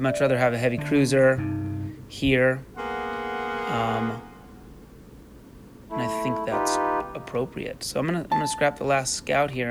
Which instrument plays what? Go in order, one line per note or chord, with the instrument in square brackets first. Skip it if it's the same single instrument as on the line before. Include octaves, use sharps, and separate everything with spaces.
[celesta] D5 E5
[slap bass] D3
[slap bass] G2 C3 [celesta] D#4
[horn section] A#3 B3 G#4 F#5 C6
[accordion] A3 E4
D#4 F4 G4 B4
[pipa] A5